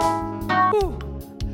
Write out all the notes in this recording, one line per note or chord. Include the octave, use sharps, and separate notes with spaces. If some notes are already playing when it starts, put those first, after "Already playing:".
Already playing: E4 G#4
D#4 F#4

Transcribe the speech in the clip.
Uh,